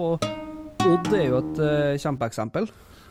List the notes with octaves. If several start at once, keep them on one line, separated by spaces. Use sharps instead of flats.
D#4
F#4
D#2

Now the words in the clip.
og Odd er jo et uh, kjempeeksempel.